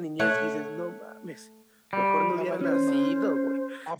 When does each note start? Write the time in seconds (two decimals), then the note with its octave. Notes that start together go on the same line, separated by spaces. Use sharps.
0.19 A3 C#5 F#5
1.93 G3
2.61 C#4 C5